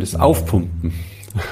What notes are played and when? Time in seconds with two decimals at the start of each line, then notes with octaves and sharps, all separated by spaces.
0.13 E2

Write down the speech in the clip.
das Aufpumpen.